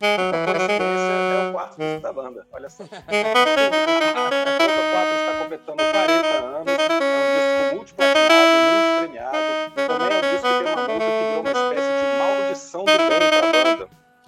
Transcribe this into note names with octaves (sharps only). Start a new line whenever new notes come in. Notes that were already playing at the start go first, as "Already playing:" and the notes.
G#3
F#3
E3
F#3
E3
F#3
G#3
F#3
D#3
G#3
A3
B3
D#4
C#4
D#4
E4
D#4
B3
C#4
C#4
E4
D#4
D#4
D#4
E4
D#4
C#4
D#4
E4
C#4
C#4
D#4
E4
D#4
C#4
B3
B3
D#4
C#4
B3
D#4
B3
A3
A3
C#4
B3
C#4
D#4
E4
D#4
D#4
D#4
E4
D#4
E4